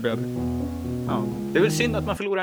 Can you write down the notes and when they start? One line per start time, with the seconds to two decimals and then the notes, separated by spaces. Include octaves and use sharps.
0.11 B2
0.36 E2
0.60 C#4
0.83 B2
1.07 C#2
1.31 C#2
1.56 D#3
1.79 E2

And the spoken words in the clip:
blev det. Ja. Det är väl synd att man förlorar